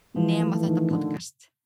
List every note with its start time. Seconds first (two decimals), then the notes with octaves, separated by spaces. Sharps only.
0.16 E3 F3
0.41 A3
0.54 E3
0.67 D#3
0.91 D3